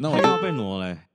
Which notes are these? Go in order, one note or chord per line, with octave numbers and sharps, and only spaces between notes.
D#4
C#5
A4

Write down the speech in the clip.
那我又要被挪嘞